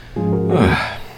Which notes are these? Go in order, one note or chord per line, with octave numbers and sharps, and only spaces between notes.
G#2 F3 G#3 C#4 F4 G#4
F#4 A#4
F#4